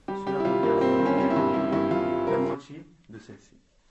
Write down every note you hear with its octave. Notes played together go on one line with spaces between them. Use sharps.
G3 G4
G3 G4
E4
G3 F4
G2 A#3
G3 C4
G2
C#4
G3 C#4
E4
G2
G2 E4
G2 E4
G2 F4
G3
G2 A#4